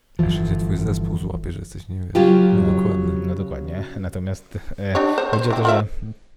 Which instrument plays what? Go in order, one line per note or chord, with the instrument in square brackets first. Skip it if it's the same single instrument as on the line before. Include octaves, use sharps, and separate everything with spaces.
[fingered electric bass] G1 C#2 E3 F3
[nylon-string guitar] C#3 F#3 F4 G4
[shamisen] D4 G4 C#5
C5 C#5
C5
E3 C4
F4 A#4 E5